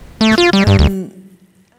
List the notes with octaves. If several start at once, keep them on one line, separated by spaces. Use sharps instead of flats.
A3
F4
G3
G2
D2